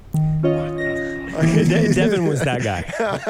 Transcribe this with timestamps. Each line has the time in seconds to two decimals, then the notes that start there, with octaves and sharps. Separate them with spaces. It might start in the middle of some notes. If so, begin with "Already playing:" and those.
0.14 D#3
0.43 C#4 F4 C#5 D#5
0.78 A#6
1.42 D#3 E3 A#3 B3 E4